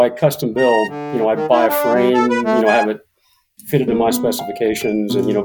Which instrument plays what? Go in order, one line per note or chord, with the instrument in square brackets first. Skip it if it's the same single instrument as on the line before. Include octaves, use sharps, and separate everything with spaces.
[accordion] A#5
D3
D#3
E4
D4
G3
A4
B4
A3
G#5
[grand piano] A#3
B3
F5
D7
B2